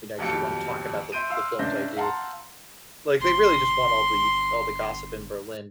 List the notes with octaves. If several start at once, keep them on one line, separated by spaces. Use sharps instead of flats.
D#1 B1 F2 G4 F5 C#7
E5 C6 G6 D7 D#7
F5 C6 E6
C#2 C#4 D4 E5 G6 A#6
F5 F#5 A5 A#5 C6
G1 C6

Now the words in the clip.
me to actually want to talk about the the films I do. Like they really just want all the all the gossip in Berlin.